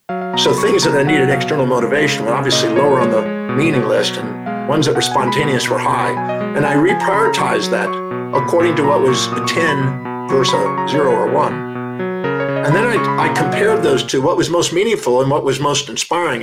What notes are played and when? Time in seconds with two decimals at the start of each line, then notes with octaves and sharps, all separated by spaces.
0.09 F#3 F5
0.21 F5
0.33 B2 A#5
0.46 B5
0.58 F#3 C#6
0.82 B2 A#5
1.07 F#3 F#5
1.31 B2 F5
1.56 C#3
1.79 G#3
2.03 C#3
2.28 C#3
2.52 A#2 D#5
2.76 F3 C#5
3.01 G#3 C#5
3.26 G#3
3.49 B2
3.74 B2
3.97 F#3
4.22 B2
4.46 G#3 F5
4.70 B2
4.95 B2 F#5
5.11 G#5
5.20 G#3
5.28 B5
5.43 B2
5.67 B2
5.92 B2 C#6
6.05 B5
6.16 F#3 G#5
6.29 D#5
6.41 G#3
6.65 C#3 G#5
6.89 F3 G#5
7.01 A#5
7.13 C#3 B5
7.25 A#5
7.37 F#3 C#6
7.63 F#3
7.87 F#3 C#6
8.11 B2
8.35 A#2 B5
8.60 A#2
8.83 F#3 A#5
9.08 A#2 C#6
9.32 B2 D#6
9.44 C#6
9.56 F#3 C#6
9.68 B5
9.81 B2
10.05 B2
10.29 F#3 C#6
10.42 C#6
10.49 B5
10.53 C#3 A#5
10.66 C#6
10.77 F#3 A#5
10.94 C#5
11.02 F#3
11.10 B4
11.27 B2
11.51 B2
11.75 B2
11.99 F#3
12.24 C#3 A#4
12.40 C#5
12.48 C#3
12.56 D#5
12.72 G#3 B5
12.96 C#3 C#6
13.08 B5
13.21 A#2 A#5
13.37 F#5
13.45 F#3
13.53 D#5
13.69 A#2 F5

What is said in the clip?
So things that I needed external motivation were obviously lower on the meaning list, and ones that were spontaneous were high. And I reprioritized that according to what was a 10 versus a zero or one. And then I, I compared those two, what was most meaningful and what was most inspiring.